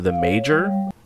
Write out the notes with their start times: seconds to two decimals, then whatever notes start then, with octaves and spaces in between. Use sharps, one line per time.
0.08 F5
0.21 C#5
0.52 G3